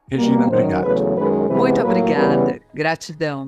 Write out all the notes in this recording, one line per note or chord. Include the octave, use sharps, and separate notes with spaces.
B2 G3 A#3
F#2 D#3 F#3 C5
E2 C#3 F#3 A3 B4
F#2 D#3 G#3 B4
C3 E3 G#3 B3 B4
A2 F#3 A#3 B4
C#3 E3 G3 B3 A#4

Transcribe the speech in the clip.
Regina, obrigado. Muito obrigada. Gratidão.